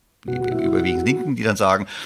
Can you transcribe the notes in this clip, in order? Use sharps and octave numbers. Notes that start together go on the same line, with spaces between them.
B2 F#4
E4
F#4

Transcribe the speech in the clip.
überwiegend Linken, die dann sagen,